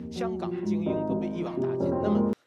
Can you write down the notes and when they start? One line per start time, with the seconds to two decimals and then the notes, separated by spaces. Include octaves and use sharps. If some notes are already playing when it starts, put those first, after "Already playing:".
Already playing: F1 D#2 D#3 D#4
0.16 F#3
0.40 F3
0.63 G#2
0.86 G#1 D#4
1.10 G#1
1.33 F3
1.57 C3
1.80 F2 C#4
1.92 C4
2.03 F2 G#3
2.15 A#3